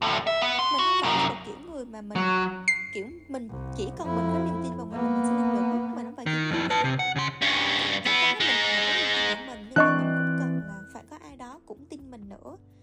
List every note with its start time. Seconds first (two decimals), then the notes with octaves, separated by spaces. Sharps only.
0.02 D2 A2
0.27 E5
0.41 B3
0.59 C6
0.79 F#4
1.03 C2 F#2
2.16 F#3
2.68 C7
3.49 C2
4.02 F2 E4
4.91 A#3 B3
6.26 D#3
6.51 F2 E4
6.70 B4 A5
6.84 C3
6.99 F#5
7.16 C#3 C6
7.42 G2 C#4
8.06 B3 E4
8.40 G#3 D#4
9.76 E3 C4 D4 D5 D#5 C#6 F#6